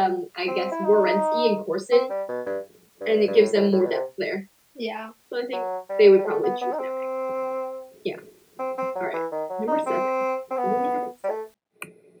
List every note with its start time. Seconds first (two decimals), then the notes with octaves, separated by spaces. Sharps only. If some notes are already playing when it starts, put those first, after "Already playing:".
0.47 C4
0.72 E4
0.84 D#4
1.92 C4
2.10 G3
2.28 B2
2.46 G2
3.01 G2
3.28 G2
3.37 A2
3.54 A2
3.72 A2
3.86 B2
3.90 C3
5.53 F#3
5.89 G3
6.19 G3
6.25 A3
6.43 B3
6.61 B3
6.73 D#4
6.79 C4
8.59 C4
8.78 C4
8.95 F#3
9.13 E3
9.32 D#3
9.50 F#3
9.68 D#4
9.86 C4
10.51 C4
10.57 B3
11.24 G3
11.30 A3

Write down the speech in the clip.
um, I guess Werenski and Corson, and it gives them more depth there. Yeah, So I think they would probably choose Nemec. Yeah. All right. Number seven. What do we have at seven?